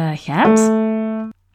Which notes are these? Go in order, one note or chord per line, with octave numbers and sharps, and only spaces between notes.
A3